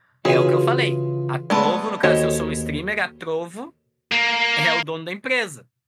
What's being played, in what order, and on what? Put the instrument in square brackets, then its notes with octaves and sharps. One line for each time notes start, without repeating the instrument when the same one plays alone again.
[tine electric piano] C#3 E3 F4 [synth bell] F#4 C#5 C6 [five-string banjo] G#4 G#5
[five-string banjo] G#3 A3 B3 [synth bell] D5 A5 B5
[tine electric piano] D#2 [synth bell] F#4 A4 [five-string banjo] C5 C#5 D#5
[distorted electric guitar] A#3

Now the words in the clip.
É o que eu falei. A Trovo, no caso, se eu sou um streamer, a Trovo é o dono da empresa.